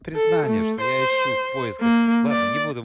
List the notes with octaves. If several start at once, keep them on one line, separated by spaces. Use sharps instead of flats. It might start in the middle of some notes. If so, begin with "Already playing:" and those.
A4
A3
C5
A#3
D5